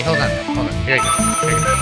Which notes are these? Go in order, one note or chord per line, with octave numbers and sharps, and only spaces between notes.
D5
D4
F2
A5
D6
A3
D#3
C5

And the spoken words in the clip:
Hold on. Hold on. Here we go. Here we go.